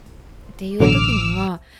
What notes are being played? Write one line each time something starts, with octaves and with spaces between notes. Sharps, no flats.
A1 B2 D3 F#3 D6 E6 F6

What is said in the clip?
っていう時には